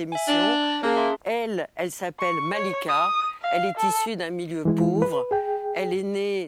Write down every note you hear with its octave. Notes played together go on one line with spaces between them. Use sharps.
E5 G#5
D4
A5
A#3 C#4 G#4 A5
G#4 E5 C6
C#6
C#5
D#6
F5
A4
E3 G#3 E4
B4
G#4 G5